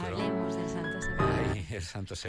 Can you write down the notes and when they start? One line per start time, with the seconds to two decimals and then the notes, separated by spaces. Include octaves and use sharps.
0.15 A2 F#3 A3 C#4 E4
0.84 G#6
1.02 A6
1.19 C2 C3 D#3 F#3 D#6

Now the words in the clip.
Hablemos del Santo Sepulcro. Ay, el Santo Sepulcro.